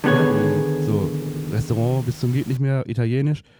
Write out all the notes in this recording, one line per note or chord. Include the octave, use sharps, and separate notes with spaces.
D3 D#3 B3 G#4 C#5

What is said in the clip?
Ne? Mhm. So, Restaurant bis zum geht nicht mehr, italienisch.